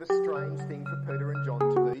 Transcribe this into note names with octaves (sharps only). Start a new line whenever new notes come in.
F#3 G4
C#3
F#3
C#3
C#3
C#3
A#3 G#4
F#4